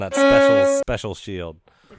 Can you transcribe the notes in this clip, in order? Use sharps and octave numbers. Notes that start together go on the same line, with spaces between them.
C#4